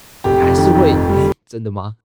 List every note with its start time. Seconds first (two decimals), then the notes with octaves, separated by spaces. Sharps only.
0.24 F1 G4
0.42 F2
0.58 D#3
0.75 F2
0.93 F1
1.09 G3